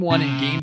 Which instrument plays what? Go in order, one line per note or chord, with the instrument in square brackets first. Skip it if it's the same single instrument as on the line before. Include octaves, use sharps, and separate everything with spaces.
[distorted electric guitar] C3 [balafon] C#4
[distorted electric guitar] C#3
C3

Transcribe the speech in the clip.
one and game